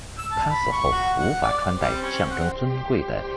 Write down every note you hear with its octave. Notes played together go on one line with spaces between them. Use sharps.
E6
A5
B5
C#6
F#4
F#5
D5
G3
C#4
F#5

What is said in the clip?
他死后无法穿戴象征尊贵的